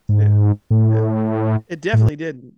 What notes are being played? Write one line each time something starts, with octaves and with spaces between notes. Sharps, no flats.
G#2
A2
A2